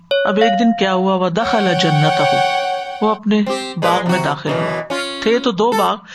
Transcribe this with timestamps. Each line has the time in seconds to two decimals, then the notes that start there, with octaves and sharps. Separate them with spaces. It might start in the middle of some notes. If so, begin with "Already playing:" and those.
0.11 C#5
0.41 F5
1.43 C#5 F#5 G5
3.46 C4 G4
3.82 A#2 G#3 B4
4.06 C3 F#4
4.47 F#2 B2 E3
4.90 C#4 F4
5.72 A4